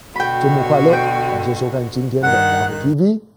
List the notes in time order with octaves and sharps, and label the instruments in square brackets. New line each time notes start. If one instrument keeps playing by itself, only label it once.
[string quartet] B2 D3 F#4 [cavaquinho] G5 B5
[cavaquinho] G5
[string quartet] G2 D#3 F#6 [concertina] F#5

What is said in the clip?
周末快乐！感谢收看今天的雅虎 TV，